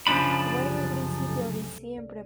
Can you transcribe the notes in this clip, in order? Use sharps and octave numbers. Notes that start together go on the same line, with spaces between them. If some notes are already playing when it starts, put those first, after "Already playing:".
F#2 C#3 F3 D4 B5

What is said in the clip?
como era en el principio, ahora y siempre,